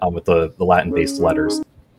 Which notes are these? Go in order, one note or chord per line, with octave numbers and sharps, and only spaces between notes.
C#4 A4
G#4
D#4
G#4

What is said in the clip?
Um, with the the Latin based letters,